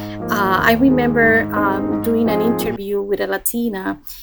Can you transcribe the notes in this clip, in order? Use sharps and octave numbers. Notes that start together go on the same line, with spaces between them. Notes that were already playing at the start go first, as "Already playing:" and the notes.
Already playing: G#2
F3 A#3
D#2
D#3 G#3
G#2
G#3 C4 D#4 C5
G#2
F3 G#3 C4 G#4
A#2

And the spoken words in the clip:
Uh, I remember um, doing an interview with a Latina,